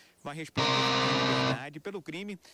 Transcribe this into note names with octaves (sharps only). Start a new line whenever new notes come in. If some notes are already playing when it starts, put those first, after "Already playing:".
C3 A#4